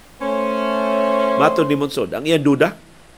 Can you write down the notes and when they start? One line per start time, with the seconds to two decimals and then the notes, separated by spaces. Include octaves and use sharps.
0.21 A3 C#4 C5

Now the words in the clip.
Maton ni Monsod, ang iyang duda